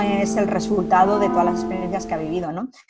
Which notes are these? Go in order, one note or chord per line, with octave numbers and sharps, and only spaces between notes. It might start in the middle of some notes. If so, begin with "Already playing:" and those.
Already playing: C3 E3 G3 A3
A2 F3 B3
B3
B3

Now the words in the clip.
es el resultado de todas las experiencias que ha vivido, ¿no?